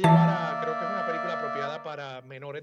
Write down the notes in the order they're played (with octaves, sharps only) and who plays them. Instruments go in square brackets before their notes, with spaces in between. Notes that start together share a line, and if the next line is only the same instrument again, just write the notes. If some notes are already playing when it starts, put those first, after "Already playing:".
[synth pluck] E3 A5 [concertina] A#3 D5 E5